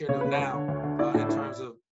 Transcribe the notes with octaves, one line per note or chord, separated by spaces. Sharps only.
C#3 C#5
C#3 B4
C#5
C#2
D3
D2
D3
E4 D5
A2
E4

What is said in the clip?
year to now uh, in terms of